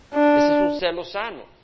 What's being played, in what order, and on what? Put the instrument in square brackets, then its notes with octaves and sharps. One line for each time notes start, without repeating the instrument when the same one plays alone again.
[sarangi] D4